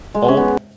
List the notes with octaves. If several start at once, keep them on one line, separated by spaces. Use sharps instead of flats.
G#3
C#4
B3